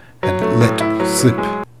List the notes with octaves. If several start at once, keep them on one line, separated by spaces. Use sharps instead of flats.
F#3
A3
A2
E4
F#3
F#3
G#3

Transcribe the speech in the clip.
had let slip.